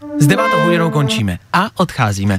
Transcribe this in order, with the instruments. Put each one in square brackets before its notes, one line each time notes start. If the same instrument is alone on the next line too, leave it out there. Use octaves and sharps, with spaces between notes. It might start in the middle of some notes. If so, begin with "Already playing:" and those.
Already playing: [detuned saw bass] D4
B3
[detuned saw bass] A3 [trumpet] C5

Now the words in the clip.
s devátou hodinou končíme a odcházíme.